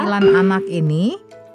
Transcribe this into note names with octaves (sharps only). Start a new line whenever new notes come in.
G4